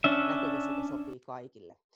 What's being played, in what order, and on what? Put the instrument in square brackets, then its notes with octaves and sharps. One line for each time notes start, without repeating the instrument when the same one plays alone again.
[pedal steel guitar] C#4 D4 E5